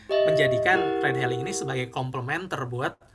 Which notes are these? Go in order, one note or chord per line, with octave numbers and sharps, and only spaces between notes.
G4 D#5 E5
E4 G4 A#4 F#5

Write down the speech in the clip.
menjadikan red hailing ini sebagai komplementer buat